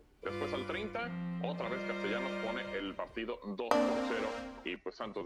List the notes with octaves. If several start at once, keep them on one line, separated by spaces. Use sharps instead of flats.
G2 F4 B4 D6
F3 C4
G3 F4 A#4 C5 D5 D#5
A#3 C4 D4 D5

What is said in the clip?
Después al 30, otra vez Castellanos pone el partido 2 por 0 y pues Santos